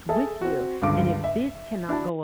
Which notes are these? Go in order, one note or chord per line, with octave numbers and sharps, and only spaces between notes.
G#4 A4 E5 A5
C4 F#4
C#2 G2 D3 D6
E5
D4 E4 F#4 A5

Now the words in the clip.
with you. And if this cannot go